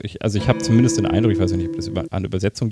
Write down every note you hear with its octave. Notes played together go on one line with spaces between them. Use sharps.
D2 E3